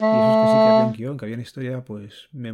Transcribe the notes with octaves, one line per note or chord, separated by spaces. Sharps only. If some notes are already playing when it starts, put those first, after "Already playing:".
A3